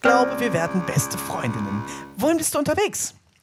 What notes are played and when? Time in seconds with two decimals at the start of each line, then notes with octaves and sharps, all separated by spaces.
0.05 C#2 C4 D5 F6 A#6